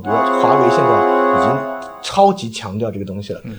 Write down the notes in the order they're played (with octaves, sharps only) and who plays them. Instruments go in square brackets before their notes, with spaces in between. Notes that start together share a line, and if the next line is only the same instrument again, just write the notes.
[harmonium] C4 E4 F4 G#4 C#5 F#5